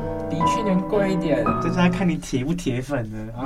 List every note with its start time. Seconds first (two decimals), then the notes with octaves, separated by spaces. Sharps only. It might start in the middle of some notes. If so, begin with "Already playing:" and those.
Already playing: G2 D#3 A3 D#4
0.40 E2 D#3 G3 C4 D#4 B5
0.93 E2 D#3 G3 C4 D#4
1.46 B2 F#3 A3 C4 D#6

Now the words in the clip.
比去年贵一点，这就要看你铁不铁粉了。